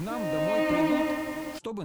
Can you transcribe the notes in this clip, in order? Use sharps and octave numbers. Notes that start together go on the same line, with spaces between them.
C4 D#4